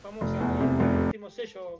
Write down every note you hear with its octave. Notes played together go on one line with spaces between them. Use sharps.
F1
E2
C3
F1